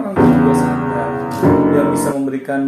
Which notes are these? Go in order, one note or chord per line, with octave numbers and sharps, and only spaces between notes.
E2 C#3 G3 B3 D4
F#1 F#2 D3 G3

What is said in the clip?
orang tua juga sadar yang bisa memberikan